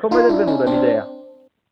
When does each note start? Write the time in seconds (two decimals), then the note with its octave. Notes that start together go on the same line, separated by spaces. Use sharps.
0.11 D#4 F4
0.29 D4 E4
0.48 C#4 D#4
0.67 C4 D4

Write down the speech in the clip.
Come ti è venuta l'idea?